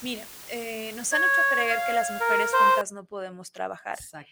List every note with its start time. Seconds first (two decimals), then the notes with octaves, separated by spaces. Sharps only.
1.12 C#5
1.71 F5
2.20 A#4
2.53 C5